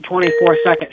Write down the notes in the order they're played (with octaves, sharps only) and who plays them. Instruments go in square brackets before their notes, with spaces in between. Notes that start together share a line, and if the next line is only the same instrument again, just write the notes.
[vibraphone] A#4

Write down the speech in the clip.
24 second